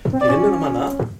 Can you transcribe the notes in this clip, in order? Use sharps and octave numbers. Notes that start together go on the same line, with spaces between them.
C4
D5
C#4